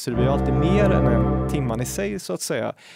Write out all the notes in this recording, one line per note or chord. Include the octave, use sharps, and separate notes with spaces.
C2 D3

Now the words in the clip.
Så det blir alltid mer än en timman i sig så att säga.